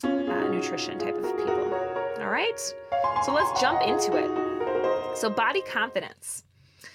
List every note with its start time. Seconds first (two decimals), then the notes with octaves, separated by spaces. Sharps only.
0.03 C#4 F4
0.27 F4 G#4
0.39 D#4 F#4
0.99 F4 G#4
1.23 F#4 A#4
1.38 G#4
1.47 F#4 A#4
1.72 A#4 C#5
1.96 A#4 C#5
2.92 C#5 F5
3.04 G#5 C6
3.16 G#5 C6
3.28 A#5 C#6
3.40 G#5 C6
3.56 F#5 A#5
3.72 D#5 F#5
3.88 F4 G#4
4.12 D#4 F#4
4.36 D#4 F#4
4.60 A#4
4.67 C5
4.75 F#4 A#4
4.84 C5 D#5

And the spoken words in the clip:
uh, nutrition type of people. All right. So let's jump into it. So, body confidence.